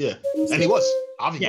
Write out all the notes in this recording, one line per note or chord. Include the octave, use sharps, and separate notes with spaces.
C#5
D#4
D#4
C5
C5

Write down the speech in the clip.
Yeah. And he was. I think Yeah.